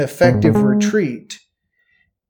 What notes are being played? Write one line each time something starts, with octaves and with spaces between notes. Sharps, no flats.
B2
G#2
A2
G#3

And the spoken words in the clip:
effective retreat